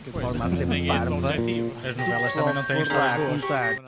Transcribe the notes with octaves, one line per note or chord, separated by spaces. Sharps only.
D1
F2
A#2
G4 A#6
C#5
G6
C#4 D#4 G#4
G4 C#6
A#6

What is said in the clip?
Que Pois, forma a ser nem é parva. objetivo. As novelas também não têm histórias lá contar, Não, não.